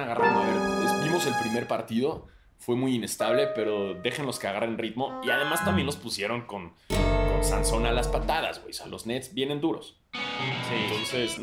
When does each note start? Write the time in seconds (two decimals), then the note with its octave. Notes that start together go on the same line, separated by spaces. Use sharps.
0.19 F2 G3 B3 A#4 G#5 A5
3.20 D#5
5.07 C4
5.27 D4 C#5 A5 F#6
5.40 G#5 C6 E6
5.59 F#2 E3 G3
6.90 F#1 D2 D#3 A4
10.15 B3 C#4
10.38 C3 C#4
10.52 F2 B2
10.76 A2 E3
10.93 B4 C#5
11.11 E4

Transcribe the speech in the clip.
agarrando. A ver, es- vimos el primer partido, fue muy inestable, pero déjenlos que agarren ritmo. Y además también los pusieron con, con Sansón a las patadas, güey. O sea, los Nets vienen duros. Sí. Entonces, sí,